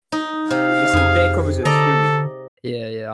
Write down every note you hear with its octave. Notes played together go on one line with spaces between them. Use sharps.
D#4
C3 F5
F2 G#4 G#5
D3 A4 D5 D#5 A#5